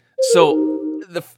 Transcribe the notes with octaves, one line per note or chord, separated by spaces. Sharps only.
C5
A#4
G4
D#4